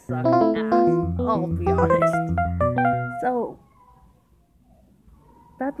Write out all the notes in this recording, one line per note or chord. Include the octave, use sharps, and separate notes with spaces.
B2
C4 E4
F4
A3 E4
A3
B3 F4
E3
F2
B3
E3
F2
F2 G4
B4
E3
C5
E3 E5
E3 F5
F2
F5
F2
B2 D5
B3 G5
F5
B2